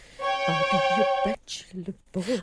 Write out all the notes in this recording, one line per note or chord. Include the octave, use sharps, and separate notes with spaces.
C#5 G5